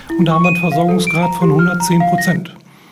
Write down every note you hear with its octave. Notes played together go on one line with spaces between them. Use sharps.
E4
C#6
D#7
F5
A4
D7
A#5
G4
F6
A#5
F5
A#6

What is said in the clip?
und da haben wir einen Versorgungsgrad von 110 Prozent.